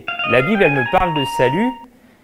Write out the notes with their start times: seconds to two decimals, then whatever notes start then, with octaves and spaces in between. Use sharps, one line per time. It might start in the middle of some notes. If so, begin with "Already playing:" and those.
0.08 F5
0.19 F5
0.24 D#5
0.40 F5
0.55 G5
0.64 G#5
0.76 G#5
0.86 A#5
1.16 A#5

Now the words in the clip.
la Bible, elle me parle de salut,